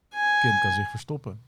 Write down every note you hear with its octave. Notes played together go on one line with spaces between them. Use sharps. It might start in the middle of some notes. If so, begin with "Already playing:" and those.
G#5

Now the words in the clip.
Het kind kan zich verstoppen.